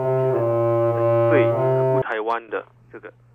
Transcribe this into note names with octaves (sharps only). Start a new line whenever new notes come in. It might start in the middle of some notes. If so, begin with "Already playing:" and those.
Already playing: C3
A#2
A#2
C3